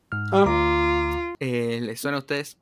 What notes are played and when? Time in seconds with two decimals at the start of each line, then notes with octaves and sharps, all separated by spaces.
0.12 G#2 F6
0.46 D2 F4 A#5 D6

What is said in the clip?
Ah, Eh, ¿Les suena a ustedes?